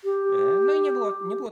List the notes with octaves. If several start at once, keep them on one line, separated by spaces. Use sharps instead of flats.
G4